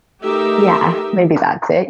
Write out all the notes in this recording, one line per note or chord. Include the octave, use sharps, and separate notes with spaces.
A3 D#4 G4 A#4 E5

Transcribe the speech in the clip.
Yeah, maybe that's it.